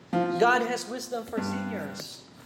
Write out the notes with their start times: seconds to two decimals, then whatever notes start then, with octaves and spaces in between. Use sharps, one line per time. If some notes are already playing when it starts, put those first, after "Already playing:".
0.13 F3
1.37 G2